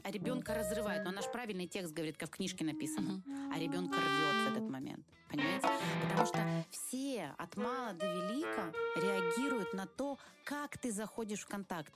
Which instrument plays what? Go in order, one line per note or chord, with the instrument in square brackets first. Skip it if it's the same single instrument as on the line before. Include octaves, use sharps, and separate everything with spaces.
[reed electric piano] E3 G3 D4
[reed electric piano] C2 [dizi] D#5
[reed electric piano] G3 G#6
A#4 C5 G5
[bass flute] F#3
D#4
C#4
[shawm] G4
[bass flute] A3
[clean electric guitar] C4 A#4 C#5
[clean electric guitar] C#4 [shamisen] E4 F4 A4
[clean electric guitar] E3 F3 G3
[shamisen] F4 A4 B4
[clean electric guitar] E3 [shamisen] G4
[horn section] B3
D#5
A2
A#4